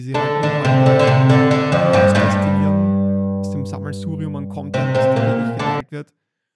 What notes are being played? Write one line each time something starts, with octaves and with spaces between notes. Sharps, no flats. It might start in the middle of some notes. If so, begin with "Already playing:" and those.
D3 D4
D3 D4
C3 C4
D3
D3
C3
D3
D3
F2 F3
G2 G3
G2 G3
C3 C4
C3 C4
A#2 A#3
D3 D4